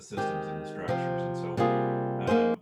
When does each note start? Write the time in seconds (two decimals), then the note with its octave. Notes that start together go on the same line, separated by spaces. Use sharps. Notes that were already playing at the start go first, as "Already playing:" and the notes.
0.17 D#3 G#3 C4 G4
0.88 C3 F3 C4
1.57 C3 G3 A#3 F4 G#4
2.27 A#3 D#4 G#4 C5